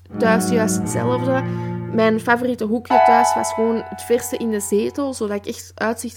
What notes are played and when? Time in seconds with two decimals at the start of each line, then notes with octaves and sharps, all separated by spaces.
0.11 G#2 F#3
0.80 A#2 F3
2.90 E5 F#5 G#5 A5 B5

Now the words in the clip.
Thuis juist hetzelfde. Mijn favoriete hoekje thuis was gewoon het verste in de zetel, zodat ik echt uitzicht